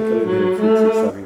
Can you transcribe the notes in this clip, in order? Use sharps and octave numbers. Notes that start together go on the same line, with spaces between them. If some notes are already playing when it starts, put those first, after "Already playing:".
Already playing: A3
F#3
A3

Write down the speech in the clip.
aquela ideia fixa e que sabem